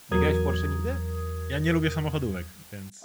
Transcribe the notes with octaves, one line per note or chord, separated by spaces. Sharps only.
E2 F#3 A#4 D#6 G#6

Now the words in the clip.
Nie grałeś w Porsche nigdy? Ja nie lubię samochodówek, więc...